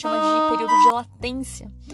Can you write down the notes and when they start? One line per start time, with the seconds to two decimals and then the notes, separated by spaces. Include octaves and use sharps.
0.04 D#4
0.68 B5